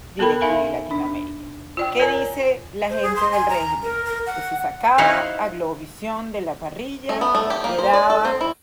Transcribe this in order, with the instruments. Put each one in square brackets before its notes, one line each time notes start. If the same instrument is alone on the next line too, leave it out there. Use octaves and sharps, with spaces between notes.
[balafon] B3 A4 A#4 G5 B5
D#4 A#4 E5 F5 G#5 B5
D4
F4 D5 G5
A#4 C#5 D5 G#5 A#5
[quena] C5
G#4
C6
G#5
A#5
A#4
A#4
F#5
[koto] D#4 E4 F#4 C5 F5
[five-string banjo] A3
B3
A3
G4
A#3
C5
D5
A4
C4
E4